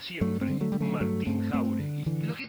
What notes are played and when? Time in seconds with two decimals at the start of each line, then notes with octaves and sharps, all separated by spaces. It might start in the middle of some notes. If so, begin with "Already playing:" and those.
0.21 G2 F#3 A3
0.41 A3 C4
0.48 D3 G3
0.60 F#3 A3
0.72 D3 G3
0.81 F#3 A3
1.00 G2 F#3 A3
1.27 G2 A3 C4
1.53 G2 A3 C4
1.80 D3
2.06 D3 E3